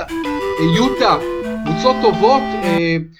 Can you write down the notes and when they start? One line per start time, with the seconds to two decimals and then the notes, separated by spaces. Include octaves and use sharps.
0.09 E4
0.24 D4 B4
0.40 G4
0.56 G4
0.72 A4
0.84 G4
0.96 F4
1.08 A4
1.20 F4
1.43 A3
1.67 G4
2.14 G4
2.62 G3